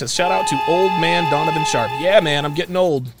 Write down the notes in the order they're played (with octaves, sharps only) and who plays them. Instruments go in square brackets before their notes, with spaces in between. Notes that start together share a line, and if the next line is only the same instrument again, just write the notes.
[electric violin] G#4 A5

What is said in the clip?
A shout out to old man Donovan Sharpe. Yeah, man, I'm getting old.